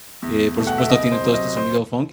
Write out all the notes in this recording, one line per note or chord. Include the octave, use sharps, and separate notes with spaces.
E2
B2 A3
F#5
E5
C2 D#5
C5
C3 F#3
D#5
C5